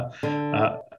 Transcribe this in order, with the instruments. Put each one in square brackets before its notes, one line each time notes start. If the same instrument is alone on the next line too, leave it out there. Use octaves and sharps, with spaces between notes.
[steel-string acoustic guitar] D3